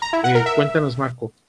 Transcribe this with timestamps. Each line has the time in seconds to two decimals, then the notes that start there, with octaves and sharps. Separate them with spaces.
0.02 A#5
0.13 E4
0.24 F#5
0.35 A#4
0.46 E5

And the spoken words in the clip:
Eh, cuéntanos, Marco,